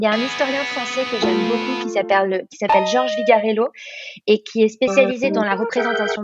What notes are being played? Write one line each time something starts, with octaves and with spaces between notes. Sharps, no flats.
B3 G#4
A3 F4 A4
D#5 A5 A#5
G3 D5 G5 E6
G3 D#4
A#4
G#4 A#4 E5 F#5 G5 G6